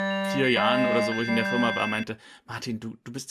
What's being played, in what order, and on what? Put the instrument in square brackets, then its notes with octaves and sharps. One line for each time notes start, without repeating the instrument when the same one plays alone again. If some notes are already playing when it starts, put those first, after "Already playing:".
Already playing: [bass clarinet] G3 [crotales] A6
[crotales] F7
C7
C7
[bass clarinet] G3
[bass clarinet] G#3 [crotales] G6
[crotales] E7
C7
G6
[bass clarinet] G3 [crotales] C7
[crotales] G6
G6
E7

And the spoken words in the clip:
vier Jahren oder so, wo ich in der Firma war, meinte, Martin, du, du bist